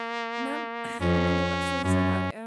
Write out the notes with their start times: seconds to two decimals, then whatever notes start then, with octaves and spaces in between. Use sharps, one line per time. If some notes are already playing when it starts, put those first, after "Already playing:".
Already playing: A#3
1.00 F2 C#4
1.84 F#2 C#4